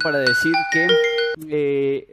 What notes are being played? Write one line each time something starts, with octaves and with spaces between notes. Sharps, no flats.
F#6
F#6
G5
A#6
A#4
C7
F#6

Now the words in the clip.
para decir que eh,